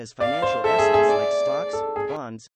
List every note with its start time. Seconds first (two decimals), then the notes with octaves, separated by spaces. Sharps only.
0.20 D5 F5
0.42 C5
0.64 A4 E5
0.79 G#4
0.94 G#4
1.08 D5
1.73 A4
1.96 G#4